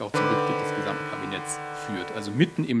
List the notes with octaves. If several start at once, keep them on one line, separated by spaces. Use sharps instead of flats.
D3 D#3 B4 C5 D6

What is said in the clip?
auch zum Rücktritt des gesamten Kabinetts führt. Also mitten im